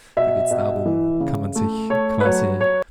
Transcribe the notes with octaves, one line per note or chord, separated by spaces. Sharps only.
B2 E5
B2
E3
C#3
A3
A3 C#5
B4
F#3 C#5
C#5